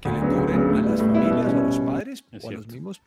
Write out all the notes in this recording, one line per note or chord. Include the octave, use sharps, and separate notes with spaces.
D2
C#3 F#3 B3 D4
D2
C#3 F#3 B3 D4
A2
G3 B3 E4
A2
G3 B3 E4
B2
G3 C#4 E4